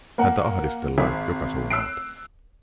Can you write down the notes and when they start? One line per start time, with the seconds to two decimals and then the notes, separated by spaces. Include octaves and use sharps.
0.18 A#3 A#4 F#5
0.98 G#1
1.70 E6 F#6 C7 D7